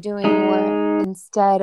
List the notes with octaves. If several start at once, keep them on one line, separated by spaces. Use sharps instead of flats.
G#3 D#4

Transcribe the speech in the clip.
doing. Or instead